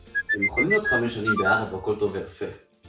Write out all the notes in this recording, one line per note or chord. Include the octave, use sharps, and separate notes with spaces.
G#6
A6
C7
C7
B6
G#6
F6
D6
F6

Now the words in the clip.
הם יכולים להיות חמש שנים ביחד והכל טוב ויפה.